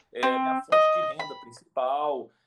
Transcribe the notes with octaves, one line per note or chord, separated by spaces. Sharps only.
C4
D#5
B5